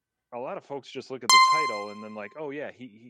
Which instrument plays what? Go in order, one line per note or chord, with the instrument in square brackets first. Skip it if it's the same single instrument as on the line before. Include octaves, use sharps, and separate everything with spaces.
[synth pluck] C6